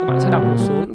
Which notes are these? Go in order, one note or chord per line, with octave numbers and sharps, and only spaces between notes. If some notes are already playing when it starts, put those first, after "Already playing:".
Already playing: F#4
C3
G3
A#2
G3